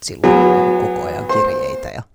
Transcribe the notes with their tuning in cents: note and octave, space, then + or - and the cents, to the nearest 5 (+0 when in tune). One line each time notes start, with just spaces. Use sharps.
F#3 -25 B3 +5 G#4 -35
C5 +0 C6 +35